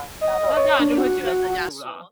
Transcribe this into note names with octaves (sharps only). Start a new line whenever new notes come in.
D#5
C#5
D4
F#4
F#4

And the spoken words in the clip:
大家都那当然就会觉得孤独了。